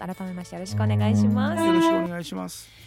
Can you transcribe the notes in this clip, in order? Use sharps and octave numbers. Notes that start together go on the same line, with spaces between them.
G#2
E4